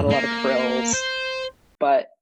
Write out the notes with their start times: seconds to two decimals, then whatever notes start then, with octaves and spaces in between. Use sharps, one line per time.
0.11 A#3
0.94 C5